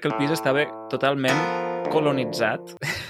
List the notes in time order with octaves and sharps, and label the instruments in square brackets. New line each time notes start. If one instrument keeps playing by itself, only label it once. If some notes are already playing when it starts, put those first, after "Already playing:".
[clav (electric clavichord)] A2
[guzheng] F3 A#4 [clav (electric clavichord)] B3 A4
[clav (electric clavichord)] D2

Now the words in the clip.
que el pis estava totalment colonitzat,